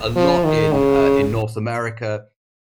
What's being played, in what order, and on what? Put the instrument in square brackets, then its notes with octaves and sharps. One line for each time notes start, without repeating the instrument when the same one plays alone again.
[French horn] F3
D#3
C#3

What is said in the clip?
A lot in uh, in North America,